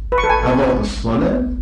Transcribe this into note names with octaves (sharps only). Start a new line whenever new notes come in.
B4
C#6
A4
G#5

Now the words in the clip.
avant salat,